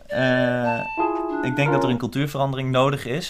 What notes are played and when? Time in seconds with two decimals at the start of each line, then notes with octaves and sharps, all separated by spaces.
0.09 D5
0.65 A5
0.97 E4 F4 G#4
1.29 D4
1.66 C#4 F4 A#4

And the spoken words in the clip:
eh, ik denk dat er een cultuurverandering nodig is.